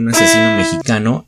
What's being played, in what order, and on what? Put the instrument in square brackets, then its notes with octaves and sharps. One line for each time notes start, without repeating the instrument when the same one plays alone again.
[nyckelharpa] E4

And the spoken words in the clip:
un asesino mexicano.